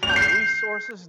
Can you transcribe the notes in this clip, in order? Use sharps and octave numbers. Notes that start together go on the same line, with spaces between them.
F7
G6
C7